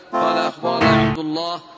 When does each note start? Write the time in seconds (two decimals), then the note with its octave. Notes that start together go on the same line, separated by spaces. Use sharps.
0.13 A3 C4 F4
0.63 C3 A#3
0.81 C#2 A2 A3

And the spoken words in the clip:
قال أخبرنا عبد الله